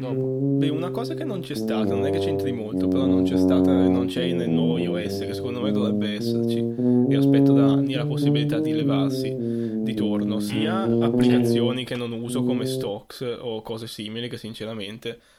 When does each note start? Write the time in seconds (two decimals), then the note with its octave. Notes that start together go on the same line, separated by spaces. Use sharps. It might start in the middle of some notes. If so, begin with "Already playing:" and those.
0.11 C3
0.40 C#3
0.68 C3
1.55 A2
1.84 G2
2.72 F#2
3.01 F#2
3.29 F#2
4.16 F2
4.46 E2
4.74 F2
5.04 G2
5.61 G#2
6.19 A#2
6.78 B2
7.06 C#3
7.94 D3
8.22 D3
8.51 D#3
8.81 C#3
9.09 C3
9.38 A#2
9.67 A2
9.96 G#2
10.55 A2
10.83 A#2
11.13 B2
11.41 A#2
12.29 B2
12.57 C3